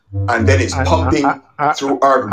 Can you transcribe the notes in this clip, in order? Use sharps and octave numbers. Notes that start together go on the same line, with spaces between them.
G2
F#2
F2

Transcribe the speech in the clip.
and then it's pumping uh, uh, uh, through arteries.